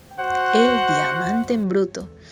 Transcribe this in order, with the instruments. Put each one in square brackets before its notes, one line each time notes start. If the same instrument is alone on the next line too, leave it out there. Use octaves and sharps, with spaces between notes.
[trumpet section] F#4 C5 F#5